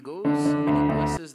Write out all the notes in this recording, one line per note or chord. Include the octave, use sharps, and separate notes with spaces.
D3
D3
D2
D2